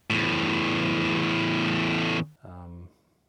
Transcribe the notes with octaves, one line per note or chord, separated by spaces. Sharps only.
E2 A2